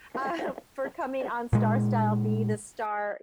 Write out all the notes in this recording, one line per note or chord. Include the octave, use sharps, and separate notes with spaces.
A#2 G#3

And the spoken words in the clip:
Uh, for coming on Star Style, be the star